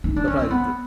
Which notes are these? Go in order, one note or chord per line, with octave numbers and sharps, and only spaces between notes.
D#4
D4
C#4
C4
B3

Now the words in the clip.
zapravo